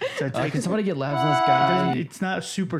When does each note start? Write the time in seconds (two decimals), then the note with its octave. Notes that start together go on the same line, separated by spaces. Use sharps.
1.12 E4 F#5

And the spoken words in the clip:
it Uh, takes, can somebody get labs on this it doesn't- guy it's not super